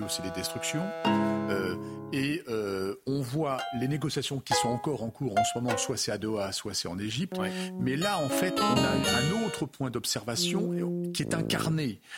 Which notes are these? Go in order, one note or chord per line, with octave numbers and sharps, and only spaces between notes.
E3
G#2 C#3 G#3 E4 A#5
F5 G5
G#4 B4 G#5
F5
C4 F#4 B4 C#5
F#3
D#5
C#4 E4
G#3 A4
F2 G3 A3 D#4
A#4 D5 F#5
F3
A1